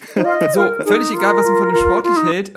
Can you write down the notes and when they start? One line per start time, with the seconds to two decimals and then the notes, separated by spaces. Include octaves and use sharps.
0.16 D#4 C5
0.24 F4 D#5
0.54 F4 C5
0.58 A#4
0.84 D#4 G#4
1.14 F4 A#4
1.44 F4
1.73 F4
2.04 F4
2.17 D#4